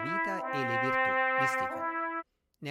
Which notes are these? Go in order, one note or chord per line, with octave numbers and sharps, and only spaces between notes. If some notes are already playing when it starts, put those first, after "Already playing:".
Already playing: E4
C4
E4